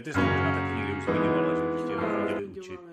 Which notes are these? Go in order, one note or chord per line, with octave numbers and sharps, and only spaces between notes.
F#2 C#3 F#3 A#3 C#4
E3 G#3 B3 D#4
F3 G#3 B3 E4